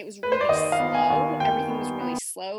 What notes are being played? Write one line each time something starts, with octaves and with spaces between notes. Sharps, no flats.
B4
C5
D5
D#2 D#5
F5
B3
G#5
D#2
D#2 G5
B3
B3